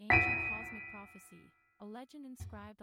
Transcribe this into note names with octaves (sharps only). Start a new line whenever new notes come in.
B6 D7 D#7